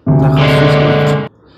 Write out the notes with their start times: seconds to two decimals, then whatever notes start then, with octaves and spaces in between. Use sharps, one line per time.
0.06 D2 C3
0.38 D3 G#3